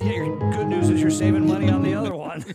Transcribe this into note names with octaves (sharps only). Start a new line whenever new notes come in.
G#2 A#4
D#3 B4
G#2 G#4
D#3
F4
G#2 D#4
D#3
G#2 D#4
D#3
G#2 C#4
D#3